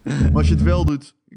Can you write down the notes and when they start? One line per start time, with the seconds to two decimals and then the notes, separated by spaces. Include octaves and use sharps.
0.20 E1 D#2 C#3 G#3
0.34 A3
0.48 G#3
0.61 A3